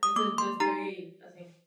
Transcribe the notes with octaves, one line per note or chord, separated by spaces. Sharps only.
D#6
A#3 D6
C6
D#4 G4 A#5